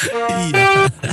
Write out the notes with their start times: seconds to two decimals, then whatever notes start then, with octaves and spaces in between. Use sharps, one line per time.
0.13 A#3
0.54 G4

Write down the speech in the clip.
iya.